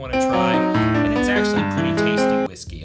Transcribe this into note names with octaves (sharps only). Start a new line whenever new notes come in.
C4
F#3
D#4
A2
D4
B3
G#3
G2
E3
G#3
C4